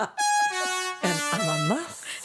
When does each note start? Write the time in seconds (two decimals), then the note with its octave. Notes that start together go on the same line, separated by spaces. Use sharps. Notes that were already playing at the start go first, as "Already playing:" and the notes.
0.19 G#5
0.51 F#4
1.03 D4
1.39 E5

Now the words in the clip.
En ananas.